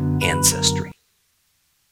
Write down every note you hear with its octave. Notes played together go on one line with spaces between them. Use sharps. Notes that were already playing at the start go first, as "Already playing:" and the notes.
Already playing: F#2 D3 F#3 B3
B4
A#4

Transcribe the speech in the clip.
ancestry.